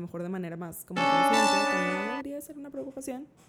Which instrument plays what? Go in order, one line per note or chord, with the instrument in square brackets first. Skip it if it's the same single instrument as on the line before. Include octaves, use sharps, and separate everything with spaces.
[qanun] C#4 [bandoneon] D4 [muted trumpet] A4
[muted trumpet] A5 [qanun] B5
[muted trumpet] B3